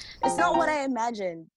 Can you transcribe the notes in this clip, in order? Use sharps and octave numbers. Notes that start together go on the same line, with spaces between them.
F3 G5 A#5
F3 F5 G#5
C4 G5 A#5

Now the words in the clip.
it's not what I imagined.